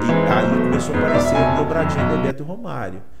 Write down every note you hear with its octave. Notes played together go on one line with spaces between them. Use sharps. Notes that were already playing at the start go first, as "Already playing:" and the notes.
Already playing: G#2
E3 G#3 C4
B1 C5
B2 A3
A1
G#2 G#3 B3
E5
E1 D5
E5
D2 C3 G#5
A5
F1
F2 D3
B1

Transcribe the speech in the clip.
E aí começou a aparecer a dobradinha Bebeto e Romário.